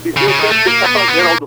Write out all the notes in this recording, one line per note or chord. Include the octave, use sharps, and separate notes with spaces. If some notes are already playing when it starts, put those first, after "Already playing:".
C#3
C#3
D#3
A3
A#3
B3
A#3
B3
A#3